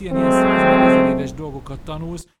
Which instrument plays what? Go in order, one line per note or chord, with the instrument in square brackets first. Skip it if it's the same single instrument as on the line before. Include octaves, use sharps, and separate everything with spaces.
[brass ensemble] F#3 G#3 A3 C4